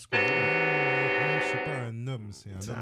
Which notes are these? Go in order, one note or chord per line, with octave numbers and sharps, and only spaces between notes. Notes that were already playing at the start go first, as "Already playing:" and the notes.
G#2 C3 F#3 B3